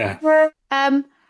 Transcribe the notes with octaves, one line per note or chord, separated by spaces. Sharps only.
D#4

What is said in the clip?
Yeah. Um,